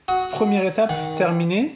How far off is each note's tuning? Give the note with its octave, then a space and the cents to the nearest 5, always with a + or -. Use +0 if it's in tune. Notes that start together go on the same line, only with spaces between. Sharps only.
F#4 +0 F#5 +0 D#6 +40
D#3 +20 F#5 -20